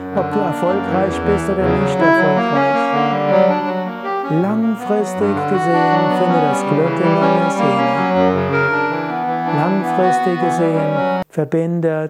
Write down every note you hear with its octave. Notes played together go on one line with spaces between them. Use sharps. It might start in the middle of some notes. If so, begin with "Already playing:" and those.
Already playing: F#2
D3
D4
A#3
F#2
E3
E2
E3
E2
C#3
F#3
E4
F#3
A#3
C#4
A#3
D3
G3
F#3
D4
F#3
A#3
G4
C#4
A#2
A#3
B3
F#3
G2
D3
F#4
D4
F#3
B3
C#4
G3
C#3
E3
G3
C#4
G3
A#3
C#4
F#3
F#2
C#3
A#4
D4
E3
B3
E3
D4
E3
B3
F#4
B3
E3
G3
C#4
F#3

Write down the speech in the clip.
ob du erfolgreich bist oder nicht erfolgreich. Langfristig gesehen finde das Glück in deiner Seele. Langfristig gesehen verbinde